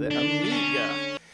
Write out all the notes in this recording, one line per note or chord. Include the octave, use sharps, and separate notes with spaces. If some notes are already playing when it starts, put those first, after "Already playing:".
Already playing: D3
D4
D4
C#4